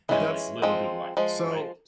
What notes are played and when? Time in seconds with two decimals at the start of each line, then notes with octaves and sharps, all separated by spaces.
0.09 E3 G#3 C#4
0.62 F3 G#3 C4
1.17 F3 G#3